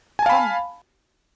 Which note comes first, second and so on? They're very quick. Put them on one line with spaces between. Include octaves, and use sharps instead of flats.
G#5 A5 F5 B5